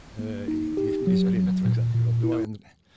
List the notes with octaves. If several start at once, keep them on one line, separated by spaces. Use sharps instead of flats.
A#3
D#4
G4
F#3
F#3
A#2
A#2
E4